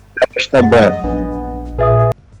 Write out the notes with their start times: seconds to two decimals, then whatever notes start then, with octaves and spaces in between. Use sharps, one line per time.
0.59 F#2 G#3 F#5 A6
0.82 F#3 D#5
1.04 A#1 B3 D4
1.78 A#2 G#4 B4 E5 D#6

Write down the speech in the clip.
Чтобы...